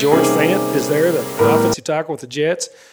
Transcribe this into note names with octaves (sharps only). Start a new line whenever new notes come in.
C3 D#3 G3 A#3 C#4 G#4
A2 E3 G3 B3 A#4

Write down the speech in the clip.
George Fant is there, the, the offensive tackle with the Jets.